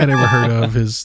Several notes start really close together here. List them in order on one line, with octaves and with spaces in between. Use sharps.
G#5 D6 A5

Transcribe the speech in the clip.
had ever heard of is